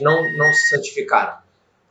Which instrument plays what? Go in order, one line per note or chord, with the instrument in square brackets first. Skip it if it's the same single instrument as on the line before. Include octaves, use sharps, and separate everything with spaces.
[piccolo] A#6